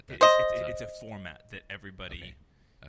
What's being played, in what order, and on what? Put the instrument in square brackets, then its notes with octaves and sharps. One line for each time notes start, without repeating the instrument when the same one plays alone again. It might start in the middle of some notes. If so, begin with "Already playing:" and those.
[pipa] C5 D#5